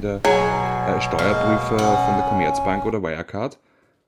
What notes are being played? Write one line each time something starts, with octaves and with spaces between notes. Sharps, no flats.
B2 F#3 G#4 G#5
G#3 A#3 F#4 F5
C#4 F#5